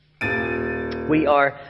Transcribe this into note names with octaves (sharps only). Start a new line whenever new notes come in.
D#1 A6 D#7